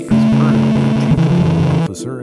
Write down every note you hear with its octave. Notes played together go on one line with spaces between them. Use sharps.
C#3 A3
C#3
C#3
C#3
C#3
D#3
C#3 E3
F3
F#2
E3
C#3